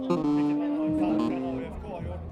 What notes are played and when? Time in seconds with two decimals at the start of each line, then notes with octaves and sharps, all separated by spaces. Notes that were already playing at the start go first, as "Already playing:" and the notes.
Already playing: C4
0.10 F3
0.17 D#3
0.24 D3 D4
0.76 D#4
0.97 G2
1.08 A2
1.19 A#2
1.29 C3